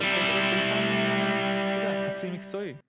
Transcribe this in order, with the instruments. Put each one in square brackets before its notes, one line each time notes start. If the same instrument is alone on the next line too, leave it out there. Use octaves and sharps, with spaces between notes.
[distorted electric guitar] G3 E4